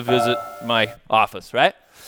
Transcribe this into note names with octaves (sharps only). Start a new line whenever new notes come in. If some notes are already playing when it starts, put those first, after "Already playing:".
D5 F5 E6